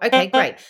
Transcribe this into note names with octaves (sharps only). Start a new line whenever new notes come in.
C4
C4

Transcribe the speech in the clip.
Okay, great.